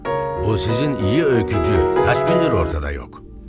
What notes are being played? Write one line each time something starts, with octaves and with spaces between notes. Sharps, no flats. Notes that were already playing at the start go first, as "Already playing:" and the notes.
C#3 A#4 C#5
F#3
B2 B4 D#5
F#3 B4 D#5
B2 F#4 A#4
E4 G#4
F#3
F#4 A#4
C#3 G#4 B4
E5
E3 B4 D#5